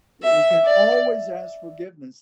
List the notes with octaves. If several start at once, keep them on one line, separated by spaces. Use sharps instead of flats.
E5
D5